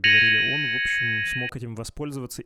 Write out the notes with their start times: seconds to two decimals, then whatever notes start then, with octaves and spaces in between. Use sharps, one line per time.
0.04 G#6 A#6 C#7 D#7 F7 F#7